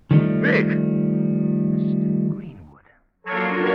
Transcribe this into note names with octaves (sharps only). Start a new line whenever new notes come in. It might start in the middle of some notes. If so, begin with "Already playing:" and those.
D#3 F3 G3 A3 C#4 D#4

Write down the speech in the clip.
Vic! Mr. Greenwood.